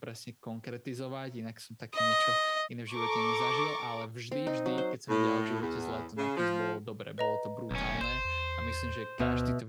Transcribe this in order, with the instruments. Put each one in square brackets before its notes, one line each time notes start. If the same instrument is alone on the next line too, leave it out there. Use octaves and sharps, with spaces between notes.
[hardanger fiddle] D#5
[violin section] A4 A#5 C#6 D6
[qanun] C4
D#4
F#3
C5
[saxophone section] A2
E2
C#3
F3
[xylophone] B4 D#5 A#5
[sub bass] E1 [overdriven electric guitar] B1 C#4
[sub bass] G#1 [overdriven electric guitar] C5 [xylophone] G6 E7
[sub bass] E2
[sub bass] D2 [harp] B2 E5 F6